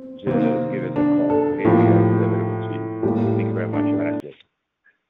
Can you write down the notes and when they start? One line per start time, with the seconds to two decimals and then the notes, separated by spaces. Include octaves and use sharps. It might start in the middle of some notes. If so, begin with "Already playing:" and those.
Already playing: C4
0.27 C3 D#3 A#3 C4
0.96 D4
1.30 A4
1.65 A2 F3 A#3 G4
3.03 A2 G3 A#3 G4
3.73 D4